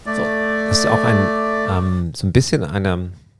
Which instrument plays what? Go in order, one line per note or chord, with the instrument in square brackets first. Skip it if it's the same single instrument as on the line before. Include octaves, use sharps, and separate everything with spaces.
[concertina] A3 D5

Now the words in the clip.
So. Das ist ja auch ein, ähm, so ein bisschen eine